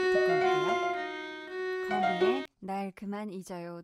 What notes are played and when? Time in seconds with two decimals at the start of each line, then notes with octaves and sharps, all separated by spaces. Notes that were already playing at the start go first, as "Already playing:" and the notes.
Already playing: F#4
0.15 D#5
0.29 F5
0.41 F4 F#5
0.68 F5
0.83 F5
0.96 D#4
1.49 F#4
1.91 F#5
2.02 D#4 F5
2.21 F#4